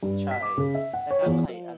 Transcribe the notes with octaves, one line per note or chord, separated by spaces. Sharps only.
G2
B6
D6
C#3
E5
F#5
C#5
E2